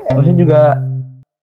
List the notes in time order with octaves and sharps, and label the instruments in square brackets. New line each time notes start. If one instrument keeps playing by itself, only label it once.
[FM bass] C3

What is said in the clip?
maksudnya juga